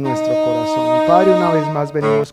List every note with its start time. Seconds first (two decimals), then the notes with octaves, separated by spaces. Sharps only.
0.05 D#4
2.02 A2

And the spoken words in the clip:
nuestro corazón. Padre, una vez más venimos